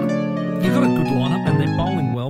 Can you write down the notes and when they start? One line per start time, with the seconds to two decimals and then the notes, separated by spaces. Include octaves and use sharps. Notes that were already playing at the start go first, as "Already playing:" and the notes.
Already playing: C#3 F3 A3 D4 C#5
0.09 D5
0.37 D#5
0.63 B2 F#3 B3 D#5
0.84 A5
1.05 G#5
1.26 A#5
1.45 G#2 D#3 G#3 C4 A5
1.67 G#5
1.86 F#5